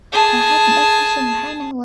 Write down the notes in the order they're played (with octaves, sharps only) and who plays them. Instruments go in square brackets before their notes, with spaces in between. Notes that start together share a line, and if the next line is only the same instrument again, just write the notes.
[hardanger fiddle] G#4 A5